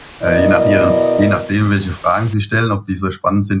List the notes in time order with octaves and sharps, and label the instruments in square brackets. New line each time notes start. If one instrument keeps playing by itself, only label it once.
[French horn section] B2 E4 A#4 D5 D#5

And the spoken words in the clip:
äh, je, nach ihren, je nachdem, welche Fragen Sie stellen, ob die so spannend sind,